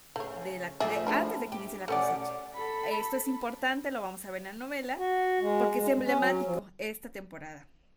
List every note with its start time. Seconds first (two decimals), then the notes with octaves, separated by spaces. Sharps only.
0.16 C#3 A3 C#5
0.80 F3 A3 G4 G#4 E5
1.07 G#3 D4 E4
1.52 G4
1.88 B2 A3 C#4 D5 F#5
2.55 A4 B5
4.98 F#4
5.40 G#3
5.77 G#3
5.91 F#2
6.05 C#4
6.18 F#3
6.45 F3